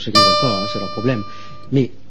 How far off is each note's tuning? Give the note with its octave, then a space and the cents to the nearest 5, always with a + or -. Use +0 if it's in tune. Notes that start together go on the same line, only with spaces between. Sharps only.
D5 +25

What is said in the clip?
ceux qui ne veulent pas, hein, c'est leur problème. Mais